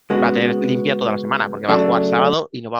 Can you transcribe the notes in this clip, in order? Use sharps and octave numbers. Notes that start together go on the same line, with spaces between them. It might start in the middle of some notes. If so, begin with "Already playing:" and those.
C#3 G#3 B3 F#4
C#3 F#3 A3 D4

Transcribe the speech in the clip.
va a tener limpia toda la semana, porque va a jugar sábado y no va